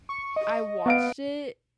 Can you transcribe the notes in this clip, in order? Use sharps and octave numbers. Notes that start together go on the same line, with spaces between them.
C#6
D#5
B3 F5 D7